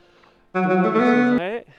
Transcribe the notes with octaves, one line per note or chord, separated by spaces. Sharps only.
F#3
F#3
A3
A3
B3